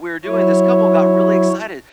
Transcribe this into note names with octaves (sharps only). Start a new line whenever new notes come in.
F#3 E4 C#5